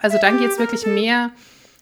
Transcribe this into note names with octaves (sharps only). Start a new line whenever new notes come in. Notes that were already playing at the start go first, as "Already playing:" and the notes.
E5
G4
A#4
A4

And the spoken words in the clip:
Also dann geht es wirklich mehr